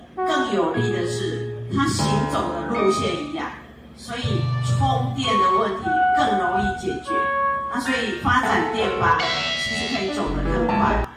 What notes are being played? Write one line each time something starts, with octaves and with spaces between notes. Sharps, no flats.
F#4
A#2 G#4 G#6
D2
D#5 D6 D#6 C#7
G2 B2 D3 D5
C#6
F#5
C#5
A#5 F6 G6 A6 A#6 D#7
G#4 A4 E5 F#5 A5
A4 A#4 C5 C#5 F#5
E5 F#5
D4
F#1
E3
A#3
A#1 G#3 A5
A1 G4 G#4 D#5